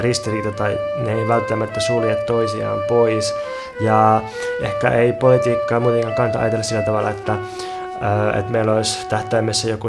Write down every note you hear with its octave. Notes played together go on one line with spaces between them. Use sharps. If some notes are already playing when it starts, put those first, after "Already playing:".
Already playing: D5
C5
D5
C5
E5
D5
D5
D5
C5
B4
A4
B4
D5
E5
D5
D5
E5
E5
E5
G4
F#4
F#4
F#4
F#4